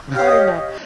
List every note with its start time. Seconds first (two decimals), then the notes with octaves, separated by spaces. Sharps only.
0.14 G4 C#5 F5 F6
0.26 D#5 D#6